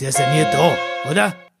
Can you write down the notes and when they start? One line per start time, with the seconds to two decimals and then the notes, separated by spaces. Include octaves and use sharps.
0.15 F4 C5 C#5 F5